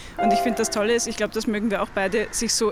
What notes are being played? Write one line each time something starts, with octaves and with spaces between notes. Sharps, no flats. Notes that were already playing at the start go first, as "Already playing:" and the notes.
E4 G4 C5 E5 F5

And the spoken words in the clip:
Und ich finde das Tolle ist, ich glaube, das mögen wir auch beide, sich so